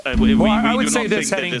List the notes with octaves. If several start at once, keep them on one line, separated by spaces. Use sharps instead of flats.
A3 C#4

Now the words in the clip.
uh, we, well, I, would do say not this, think Henning. that